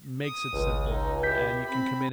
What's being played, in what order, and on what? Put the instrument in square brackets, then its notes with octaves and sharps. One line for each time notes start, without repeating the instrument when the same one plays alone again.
[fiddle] D#6
[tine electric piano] G#1 [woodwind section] C#2
[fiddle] D#4
[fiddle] E4 G4 [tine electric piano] G6 B6
[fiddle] C4 B5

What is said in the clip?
makes it simple and you can come in